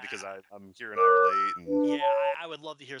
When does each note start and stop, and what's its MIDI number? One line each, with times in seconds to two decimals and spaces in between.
0.95 1.27 70
0.95 1.27 73
0.95 1.27 86
0.95 1.27 90
1.30 1.54 88
1.65 1.94 62
1.65 1.94 71
1.99 2.29 73
1.99 2.29 81